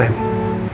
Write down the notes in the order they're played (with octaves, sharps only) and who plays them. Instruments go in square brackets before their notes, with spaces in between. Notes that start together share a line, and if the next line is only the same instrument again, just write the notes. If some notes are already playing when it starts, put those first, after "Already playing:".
[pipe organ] A2 F#3 A4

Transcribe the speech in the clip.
em.